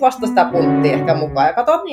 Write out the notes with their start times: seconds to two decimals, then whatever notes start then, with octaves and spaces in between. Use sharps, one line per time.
0.17 B3
0.52 D3 D#3 C#4 F#4
1.07 C#3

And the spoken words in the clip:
vasta sitä punttia ehkä mukaan ja katsot Niin.